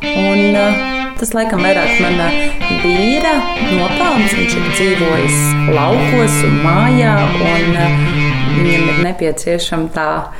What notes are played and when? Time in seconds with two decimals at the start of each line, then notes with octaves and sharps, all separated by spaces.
0.03 D4
0.55 C4
1.59 D4
1.84 A#3
2.01 D4
2.10 C4
2.28 D4
2.62 F4
2.80 G4
2.96 F4
3.56 C4
3.66 D4
3.78 C4
3.91 D4
4.05 C4
4.16 G3
4.34 A#3
4.52 F3
4.62 A#3
4.69 G3
4.95 F3
5.13 C3
5.21 D3
5.73 C3
5.92 F3
5.98 D3
7.17 D3
7.27 F3
7.45 G3
7.61 F3
7.72 F3
7.79 D3
7.96 D3
8.06 F3
8.13 D3
8.30 C3
8.47 D3
8.65 D3